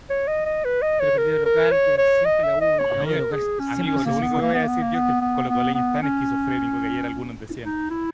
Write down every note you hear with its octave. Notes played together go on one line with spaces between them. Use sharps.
C#5
D#5
D#5
B4
D#5
C#5
A#4
A#4
C#5
C#5
D#5
E5
D#5
C#5
A#4
G#4
C#4
C#4
A#3
B3
A#3
B3
A#3
B3
A#3
B3
B3
B3
B3
C#4
D#4
E4